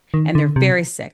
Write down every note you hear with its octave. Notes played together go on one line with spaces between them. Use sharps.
D#3
D3
C3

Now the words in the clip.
And they're very sick.